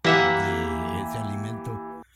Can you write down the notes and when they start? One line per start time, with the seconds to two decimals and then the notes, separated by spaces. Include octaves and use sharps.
0.04 E3 A#3 G4 E5 F#5 B6